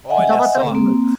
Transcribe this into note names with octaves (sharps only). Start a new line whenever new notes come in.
D#5 E5 F#5 G#5
A#3 C4